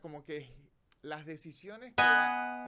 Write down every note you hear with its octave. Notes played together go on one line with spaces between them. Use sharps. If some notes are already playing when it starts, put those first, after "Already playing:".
B3 B4 D#5 G#5